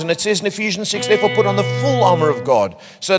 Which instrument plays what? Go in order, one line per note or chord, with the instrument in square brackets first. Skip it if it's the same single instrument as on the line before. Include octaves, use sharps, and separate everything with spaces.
[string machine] B2 [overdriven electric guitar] B3